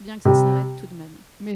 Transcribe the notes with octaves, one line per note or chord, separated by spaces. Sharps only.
C3 G3